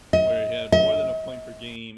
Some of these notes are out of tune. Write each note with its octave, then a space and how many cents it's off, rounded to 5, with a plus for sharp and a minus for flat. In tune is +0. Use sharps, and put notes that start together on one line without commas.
D#5 +35
D#5 +45